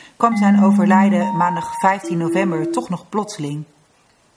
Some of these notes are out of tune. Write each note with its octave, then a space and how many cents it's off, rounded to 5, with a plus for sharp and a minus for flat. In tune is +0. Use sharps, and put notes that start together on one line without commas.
G#3 -35
A#5 -5
E4 +30